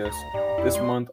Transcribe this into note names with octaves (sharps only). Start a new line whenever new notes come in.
D2 A#5
G#2 G3
F2 E4
G#3 C6